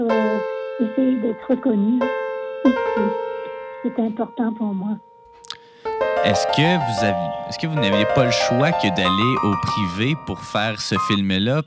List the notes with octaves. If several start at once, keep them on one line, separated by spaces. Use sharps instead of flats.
A4 C5
A4 C5
C5
A#4
A4
A#4
A4
C5 D#5
D5 F5
D#5 G5
F5 A5
G5 A#5
F5 A5
D5 F5
A#4 D5
C5 D#5
D5 F5
D5 F5
D#5 G5
F5 A5
C6 D#6
C6 D#6
A#5 D6
A#5 D6
A#5 D6
C6 D#6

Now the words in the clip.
euh, essayer d'être reconnue ici. C'est important pour moi. Est-ce que vous aviez, est-ce que vous n'aviez pas le choix que d'aller au privé pour faire ce film-là?